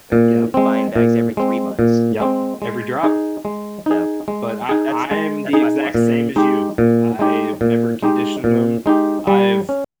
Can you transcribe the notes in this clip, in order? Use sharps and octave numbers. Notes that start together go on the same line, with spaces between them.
A#2
G#3 C4
A#2
G#3 C4
A#2
G#3 C4
G#3
D#4 G#4
G#3
D#4 G#4
G#3
D#4 G#4
G#3
D#4 G#4
A#2
G#3 D#4 G4
A#2
G#3 D#4 G4
A#2
G#3 D#4 G4
A#2
G#3 D#4 G4
G3
C#4